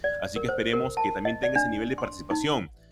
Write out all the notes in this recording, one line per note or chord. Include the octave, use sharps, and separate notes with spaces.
D5
A#4
C5
A#4
A5
D#5
D5
D4
C6
D#4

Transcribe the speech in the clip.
Así que esperemos que también tenga ese nivel de participación.